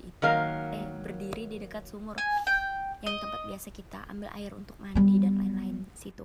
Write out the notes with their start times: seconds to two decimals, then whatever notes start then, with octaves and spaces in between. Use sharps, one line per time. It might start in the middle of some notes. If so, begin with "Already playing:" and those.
0.22 D#3 F#3 A#3 A#4 F5
2.18 G#5
2.47 G5
3.07 D#5
4.95 G3 B3